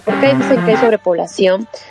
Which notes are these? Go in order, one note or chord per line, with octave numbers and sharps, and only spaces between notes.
G3 C#4
C3
G3 C#4
F3
C4 G4 A#4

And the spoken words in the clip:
¿por qué dicen que hay sobrepoblación?